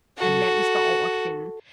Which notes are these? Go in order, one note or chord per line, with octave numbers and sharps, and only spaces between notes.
F#4 A4